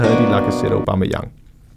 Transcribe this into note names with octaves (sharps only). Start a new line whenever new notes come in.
B2 F#3 A#3 D4